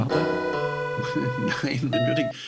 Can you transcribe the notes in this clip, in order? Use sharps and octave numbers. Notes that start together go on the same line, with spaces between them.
F#2 D#3 C#4 B4
D3
E5